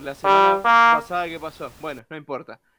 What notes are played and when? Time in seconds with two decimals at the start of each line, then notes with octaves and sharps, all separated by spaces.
0.25 G3
0.65 A#3